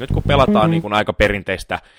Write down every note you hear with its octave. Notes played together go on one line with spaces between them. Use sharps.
F#1
G#1
G#3
E3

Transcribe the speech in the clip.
Nyt kun pelataan niinku aika perinteistä